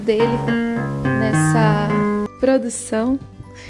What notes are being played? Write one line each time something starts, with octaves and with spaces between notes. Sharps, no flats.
C#2 A#4
A#3
C#2
C3
D#3
D#2
G#3